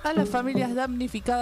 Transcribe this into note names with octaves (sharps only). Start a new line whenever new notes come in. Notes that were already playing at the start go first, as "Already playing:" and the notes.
C#3 G3 G#4
C#3 G3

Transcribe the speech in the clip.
a las familias damnificadas